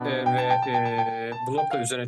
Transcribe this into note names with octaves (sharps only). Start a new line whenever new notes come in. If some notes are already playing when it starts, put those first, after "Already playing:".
Already playing: B2 B3 D4
G5
A5
G5
A5
G5
A5
G5
A5
G5
F5